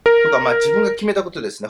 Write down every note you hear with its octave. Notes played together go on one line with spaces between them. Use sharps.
A#4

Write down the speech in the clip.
とか、まあ自分が決めたことですね。